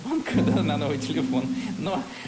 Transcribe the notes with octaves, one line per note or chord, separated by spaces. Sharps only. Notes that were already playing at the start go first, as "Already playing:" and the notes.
A2 F#3 G#3 B3 C4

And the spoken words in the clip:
банка да, на новый телефон. Но,